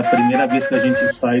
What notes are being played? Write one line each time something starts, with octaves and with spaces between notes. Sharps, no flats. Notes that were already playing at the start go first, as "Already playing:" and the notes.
F5
G#5
G5
F5
C#5
C#5
C5
C#5